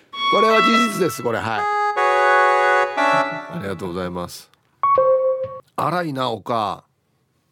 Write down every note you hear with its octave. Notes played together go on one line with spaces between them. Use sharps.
C#6
E5
G#4
F#4 G#4 B4 C#5
C#4 D4 E5 D6 E6
C#6
C5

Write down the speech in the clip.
これは事実ですこれ。はい。ありがとうございます。荒いなおか。